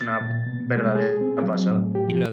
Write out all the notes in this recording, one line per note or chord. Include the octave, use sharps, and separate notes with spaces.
A6
A#2
B2
G#3
G#4
C4
F#3
A2
G4
F3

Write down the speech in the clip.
una verdadera pasada. Y los